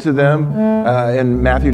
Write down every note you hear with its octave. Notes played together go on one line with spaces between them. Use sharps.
D3
A3
B2
C2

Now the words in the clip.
to them uh, in Matthew